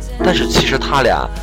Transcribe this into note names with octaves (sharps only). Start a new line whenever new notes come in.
A#3 E4 F4 G#4